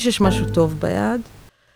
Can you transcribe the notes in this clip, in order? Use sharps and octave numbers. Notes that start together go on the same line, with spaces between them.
G1 G#2 B3 A4 A5 F#6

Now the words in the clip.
שיש משהו טוב ביד,